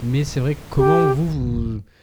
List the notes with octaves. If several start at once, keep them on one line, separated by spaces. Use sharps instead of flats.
G4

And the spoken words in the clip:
Mais c'est vrai que comment vous, vous